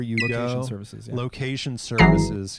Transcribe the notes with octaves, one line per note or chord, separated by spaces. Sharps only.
B6 D#7
G#1 E3 F#3 G#4 A#5 C7